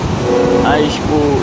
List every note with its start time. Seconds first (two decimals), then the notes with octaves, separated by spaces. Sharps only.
0.19 A#3 C#4 F#4 B4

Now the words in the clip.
Aí, tipo,